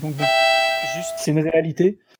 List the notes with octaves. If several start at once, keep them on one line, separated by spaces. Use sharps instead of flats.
E5 G5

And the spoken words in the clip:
Donc bon, Juste. C'est une réalité.